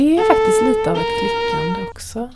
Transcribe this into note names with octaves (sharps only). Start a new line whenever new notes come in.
A4
A#4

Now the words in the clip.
är ju faktiskt lite av ett klickande också.